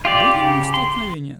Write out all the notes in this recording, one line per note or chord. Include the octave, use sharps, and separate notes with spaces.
F4 G4 D5
C#3 G4
C6